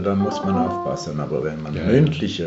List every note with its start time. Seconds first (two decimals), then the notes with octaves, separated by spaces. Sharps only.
0.20 G4
0.32 D4
0.43 G4
0.54 B3
0.66 F4